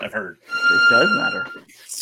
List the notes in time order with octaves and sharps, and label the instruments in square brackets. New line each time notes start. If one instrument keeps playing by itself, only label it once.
[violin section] F6